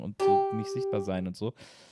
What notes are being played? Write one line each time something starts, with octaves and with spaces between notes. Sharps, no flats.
G4